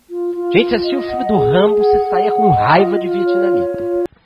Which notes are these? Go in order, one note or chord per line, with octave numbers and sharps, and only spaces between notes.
F4
F4
F4
D#5
F#5
G#4
G#4
F#5
G#4
F#5
D#5
F4
F4
C#5
C#5
F4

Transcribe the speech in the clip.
Gente, assistiu o filme do Rambo, você saía com raiva de vietnamita.